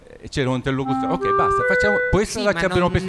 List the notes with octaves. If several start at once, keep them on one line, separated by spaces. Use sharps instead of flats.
C4
G4
B4